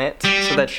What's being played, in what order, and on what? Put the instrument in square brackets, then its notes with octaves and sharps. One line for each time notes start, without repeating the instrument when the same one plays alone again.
[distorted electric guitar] G3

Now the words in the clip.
it so that